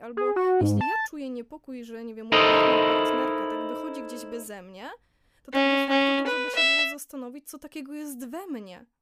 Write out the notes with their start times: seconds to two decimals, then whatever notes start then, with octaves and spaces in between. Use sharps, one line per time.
0.17 G#4
0.36 F#4
0.61 G#2
0.81 A5
2.32 D#4 E4 A4 A#4 C5 D#5
5.53 C#4
5.89 C#4
6.27 B4
6.55 E5